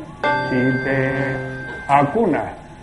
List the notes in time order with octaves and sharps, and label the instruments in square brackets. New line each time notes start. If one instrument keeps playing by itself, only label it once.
[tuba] C3 [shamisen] D4 [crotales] G6 C7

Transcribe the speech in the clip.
Si te acunas